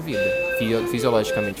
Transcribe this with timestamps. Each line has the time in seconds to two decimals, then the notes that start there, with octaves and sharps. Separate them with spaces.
0.13 C5
0.73 F4
0.97 A4
1.26 C5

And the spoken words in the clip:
vida. Fisiologicamente